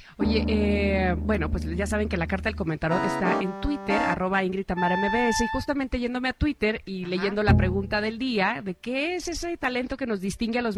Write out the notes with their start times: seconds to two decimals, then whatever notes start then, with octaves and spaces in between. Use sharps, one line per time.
0.21 D#2 G#3 A#3 D4
2.90 C#3 B3 E4 B4 A#5
3.23 G3 A3 A#3 C#4 D#4 G4
3.41 G3
3.89 C#4 D#4 F5 A5
4.77 A5
7.47 A1 F2 B2 G#3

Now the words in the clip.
Oye, eh, bueno, pues ya saben que la carta del comentarot está en Twitter, arroba Ingrid Tamara MBS, y justamente yéndome a Twitter y Ajá. leyendo la pregunta del día de qué es ese talento que nos distingue a los